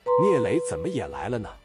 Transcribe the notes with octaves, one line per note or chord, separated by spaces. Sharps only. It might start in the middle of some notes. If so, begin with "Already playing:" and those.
B4 A#5 C6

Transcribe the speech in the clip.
聂磊怎么也来了呢？